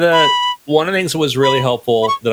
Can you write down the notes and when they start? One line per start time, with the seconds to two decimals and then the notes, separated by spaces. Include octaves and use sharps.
0.12 B5
1.43 B5
2.03 B5
2.08 C#6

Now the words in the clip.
the one of the things that was really helpful that